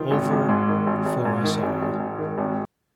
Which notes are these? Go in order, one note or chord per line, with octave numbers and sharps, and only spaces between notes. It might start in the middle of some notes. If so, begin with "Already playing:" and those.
Already playing: D#3 F4
G#1
G#1
G#2
D#3
G#1
G#1
G#2
D#3
G#1
G#1
G#2
D#3
G#1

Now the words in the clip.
over for us all.